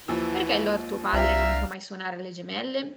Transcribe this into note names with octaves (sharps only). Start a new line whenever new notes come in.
D#2 E3 F3 E6
C2 C4 D4 F4 G4 E5 F5 A#5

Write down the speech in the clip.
perché il Lord tuo padre non mi fa mai suonare le gemelle?